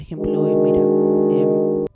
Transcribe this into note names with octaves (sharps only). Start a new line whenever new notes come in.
D#3 G#3 D4 F#4 A#4